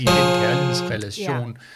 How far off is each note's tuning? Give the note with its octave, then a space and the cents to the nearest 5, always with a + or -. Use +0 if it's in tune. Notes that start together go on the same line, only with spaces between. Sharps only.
F3 +20 G#4 +0 C5 +45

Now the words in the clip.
i den kærlighedsrelation, ja.